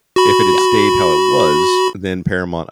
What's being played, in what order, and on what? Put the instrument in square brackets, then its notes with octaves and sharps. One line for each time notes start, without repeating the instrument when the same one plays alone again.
[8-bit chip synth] F#4 B5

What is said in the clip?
If it had Yeah. stayed how it was, then Paramount,